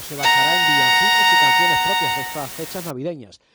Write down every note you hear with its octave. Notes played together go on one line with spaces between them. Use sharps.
F#5 A#5